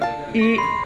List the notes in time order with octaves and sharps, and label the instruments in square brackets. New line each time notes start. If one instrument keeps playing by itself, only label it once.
[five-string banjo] F5 A5
[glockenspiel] C#6 A#6
B5 C6 C7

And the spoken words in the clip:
и